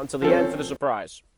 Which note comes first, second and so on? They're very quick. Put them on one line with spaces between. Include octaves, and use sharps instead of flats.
F3 A4 C4 C#4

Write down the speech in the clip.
until the end for the surprise?